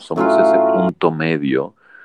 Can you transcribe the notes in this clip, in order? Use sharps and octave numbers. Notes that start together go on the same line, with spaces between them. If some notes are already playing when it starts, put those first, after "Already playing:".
A2 F#3 C#4 F4